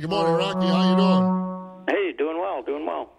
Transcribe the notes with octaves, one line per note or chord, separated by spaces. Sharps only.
E3
F#3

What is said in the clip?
Good morning, Rocky. How you doing? Hey, doing well, doing well.